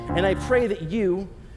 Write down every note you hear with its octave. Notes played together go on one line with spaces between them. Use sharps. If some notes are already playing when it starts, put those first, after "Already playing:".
Already playing: A#2 C6
D2